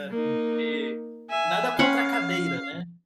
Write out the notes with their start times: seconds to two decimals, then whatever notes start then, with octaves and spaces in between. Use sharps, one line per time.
0.10 A#3 D#4
1.30 E5 G#5
1.79 C#4 F5 F#5 B5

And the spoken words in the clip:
E nada contra a cadeira, né?